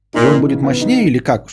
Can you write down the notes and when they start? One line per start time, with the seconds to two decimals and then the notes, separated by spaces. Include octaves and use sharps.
0.14 A#2 D#4
0.31 E3
0.48 C#3
0.64 B3
0.81 D#4